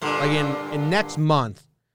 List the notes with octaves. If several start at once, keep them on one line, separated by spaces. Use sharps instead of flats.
G2 A#2 D3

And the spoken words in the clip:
Like in, in next month,